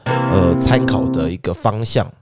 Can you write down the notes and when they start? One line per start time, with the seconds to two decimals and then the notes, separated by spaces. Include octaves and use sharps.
0.06 C3 E3 A#3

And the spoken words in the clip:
呃参考的一个方向。